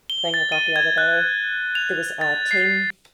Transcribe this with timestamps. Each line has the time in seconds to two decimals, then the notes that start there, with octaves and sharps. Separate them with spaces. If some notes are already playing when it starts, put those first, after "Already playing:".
0.10 G7
0.34 A6
0.52 D#7
0.76 G#6
0.98 F#6
1.75 F7
2.21 A6
2.51 C7